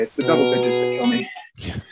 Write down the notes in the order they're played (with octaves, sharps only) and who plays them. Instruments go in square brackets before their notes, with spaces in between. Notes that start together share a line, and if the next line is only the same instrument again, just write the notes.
[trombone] B2 [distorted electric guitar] A#4
[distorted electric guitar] G#4
F#4